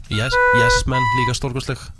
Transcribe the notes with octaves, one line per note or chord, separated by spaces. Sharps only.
F6
B4
B5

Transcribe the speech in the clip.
Yes, yes Men, líka stórkostleg.